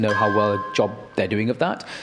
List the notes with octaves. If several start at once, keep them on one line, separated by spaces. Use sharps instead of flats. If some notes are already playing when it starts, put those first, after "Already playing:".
C6 G6 G#6